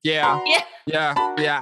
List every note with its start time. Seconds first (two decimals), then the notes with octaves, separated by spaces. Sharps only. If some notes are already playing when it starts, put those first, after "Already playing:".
0.23 F#4 B4 D5 A#5 C6
1.16 D4 F#4 A#4 A5 B5